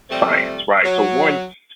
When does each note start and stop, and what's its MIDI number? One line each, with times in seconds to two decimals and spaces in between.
0.10 0.59 48
0.10 0.59 53
0.10 0.59 55
0.10 0.59 57
0.10 0.59 60
0.83 1.43 54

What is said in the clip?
science, right? So one,